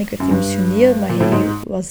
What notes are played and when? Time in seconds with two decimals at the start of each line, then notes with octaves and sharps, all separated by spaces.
0.20 F#2
0.31 G2
1.09 A#2
1.20 A2
1.32 G#2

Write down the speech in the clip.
ik werd emotioneel, maar hij was